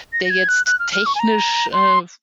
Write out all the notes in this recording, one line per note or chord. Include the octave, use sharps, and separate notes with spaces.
A#6
A#6
G#6
F#6
F#6
F6
F6
C#6
G#5
A#5
C6